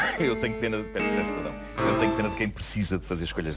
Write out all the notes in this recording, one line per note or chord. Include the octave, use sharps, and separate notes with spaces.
A3 C7
G#3 A#3 D#4 C#7 E7
D4
A2 C3 C4 E4
A5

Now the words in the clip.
eu tenho pena, de- peço perdão, eu tenho pena de quem precisa de fazer escolhas